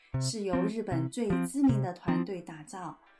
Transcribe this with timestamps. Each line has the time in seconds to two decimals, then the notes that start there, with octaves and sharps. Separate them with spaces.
0.14 C3
0.53 F3 C4
0.92 C3
1.30 F3 C4
1.69 C3
2.08 F3 C4